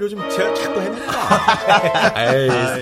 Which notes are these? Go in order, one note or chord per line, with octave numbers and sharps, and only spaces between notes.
C#4 D4 E4 A#4 D#5
B5 C6 D#6 A6
A4 C5 C#5 E5